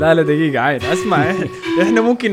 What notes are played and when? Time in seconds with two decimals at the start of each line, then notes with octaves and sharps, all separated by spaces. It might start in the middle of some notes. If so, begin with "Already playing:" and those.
Already playing: F#4
0.81 F#4
1.63 E4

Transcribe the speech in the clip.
لا لا دقيقة عايد اسمع إحنا ممكن